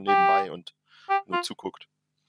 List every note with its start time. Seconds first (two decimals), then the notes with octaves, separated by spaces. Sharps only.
0.08 G4
1.10 G4
1.33 F4